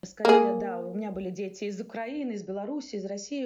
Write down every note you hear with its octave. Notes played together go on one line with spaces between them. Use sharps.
A#3 G#4